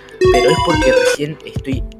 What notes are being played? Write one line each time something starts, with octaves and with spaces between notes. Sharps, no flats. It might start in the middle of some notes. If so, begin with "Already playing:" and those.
F#4
F5
B5
D#4
C5
B4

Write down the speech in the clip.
pero es porque recién estoy